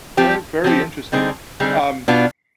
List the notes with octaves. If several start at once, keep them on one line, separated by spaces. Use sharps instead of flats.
F3 C4 G4
F3 C4 G4
D3 G3 C4 D#4 G#4
D3 G3 C4 D#4 G#4
B2 B3 D4 F4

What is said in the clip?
Eh, very interesting. Um,